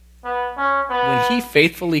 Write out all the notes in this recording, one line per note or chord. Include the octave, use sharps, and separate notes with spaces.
B3
C#4
B3